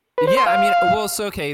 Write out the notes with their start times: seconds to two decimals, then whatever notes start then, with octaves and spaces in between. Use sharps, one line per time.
0.18 B4
0.27 C5
0.37 C6
0.46 F5